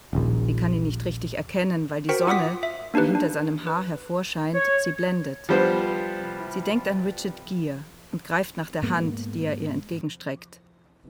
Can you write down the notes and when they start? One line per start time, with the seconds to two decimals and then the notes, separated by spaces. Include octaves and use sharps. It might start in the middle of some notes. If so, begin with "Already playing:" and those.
0.13 D#1 A#1
2.09 F#4 A#4 C5 G5 B6 C#7
2.27 F4 F#5 D6 D#6 B6
2.63 E5
2.94 A#3 D4 D#4 G4 B4
3.15 D4
3.67 B4
4.54 C#5
5.49 F3 G3 B3 C5
8.82 G#2 G#3 A#3 B3